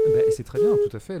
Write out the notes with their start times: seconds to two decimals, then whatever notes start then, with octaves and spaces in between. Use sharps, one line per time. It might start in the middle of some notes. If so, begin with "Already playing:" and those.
Already playing: A4
0.56 G#4